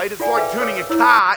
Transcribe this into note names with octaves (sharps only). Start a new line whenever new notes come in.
F4 A4 D5 F#5 G#5
G#4 A4 B4 E5 F5 G5
A#4 B4 C#5 F5 D6 D#6
A#4
E4 C#5 E6
A5